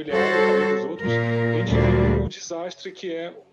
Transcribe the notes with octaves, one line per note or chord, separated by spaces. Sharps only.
G3 F#4 A4 C5 C#5
A#2 A#4
D2 A#2 G3 D4